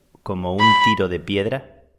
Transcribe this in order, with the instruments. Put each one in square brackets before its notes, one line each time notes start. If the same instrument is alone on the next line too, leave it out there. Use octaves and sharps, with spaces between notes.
[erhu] B5